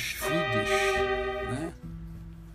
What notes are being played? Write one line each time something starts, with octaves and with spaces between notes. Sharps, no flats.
G4 D#5